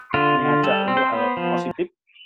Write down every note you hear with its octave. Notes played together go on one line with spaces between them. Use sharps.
D3 F4
D3
G3 A4
C4
C5
B3
F3